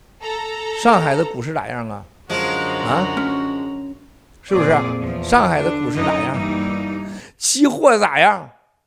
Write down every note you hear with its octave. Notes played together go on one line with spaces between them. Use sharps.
A4 A#5
F#2 D3 F3 G#3 F#4 A#5
C#4
F2 A#2 C4 G#4 D5
E2 F3
D3 D4
F#2 D3 C#4 D#4 E4 D#5
G2 E3 G3 A#3 D#4